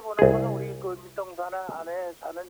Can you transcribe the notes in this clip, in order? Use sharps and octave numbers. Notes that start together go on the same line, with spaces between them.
C2 G#4